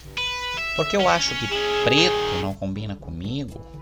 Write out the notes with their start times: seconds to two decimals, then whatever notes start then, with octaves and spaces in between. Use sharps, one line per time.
0.18 B4
0.57 E5
1.00 C#4
1.52 C#4 E4 G#4
1.98 A#2 D#3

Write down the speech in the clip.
Porque eu acho que preto não combina comigo.